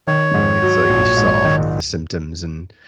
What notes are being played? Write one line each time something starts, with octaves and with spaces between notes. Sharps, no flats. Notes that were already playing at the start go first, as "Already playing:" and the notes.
D#3 C#5
G#2
F#3
A#1
G#2
D#3